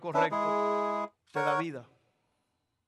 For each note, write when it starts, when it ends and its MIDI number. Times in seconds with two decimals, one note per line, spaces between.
0.14 0.25 61
0.14 0.25 62
0.14 0.25 71
0.14 0.25 76
0.31 1.04 56
0.31 1.04 64
0.31 1.04 68
1.36 1.60 70
1.36 1.60 73
1.36 1.60 78
1.36 1.60 85